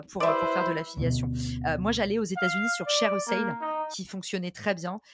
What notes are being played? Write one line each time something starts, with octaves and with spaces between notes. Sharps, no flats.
G3 E4 B4 C5 D5 E5
D2 B2
F5
D5
A#3
D#4